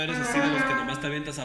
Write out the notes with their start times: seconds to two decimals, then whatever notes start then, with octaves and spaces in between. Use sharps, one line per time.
0.09 B3
0.24 A#3
0.34 C#4
0.43 D4
0.53 C4